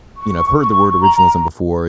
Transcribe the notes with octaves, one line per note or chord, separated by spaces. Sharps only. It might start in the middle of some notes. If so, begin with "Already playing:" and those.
C#6
C#6
A#5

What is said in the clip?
you know, I've heard the word originalism before.